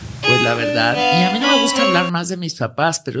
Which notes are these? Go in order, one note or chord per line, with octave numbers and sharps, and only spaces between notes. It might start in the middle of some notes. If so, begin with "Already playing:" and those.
G#4
D4
B3 F5
C#4 B5
C4 C#5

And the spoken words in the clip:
pues la verdad, y a mí no me gusta hablar más de mis papás, pero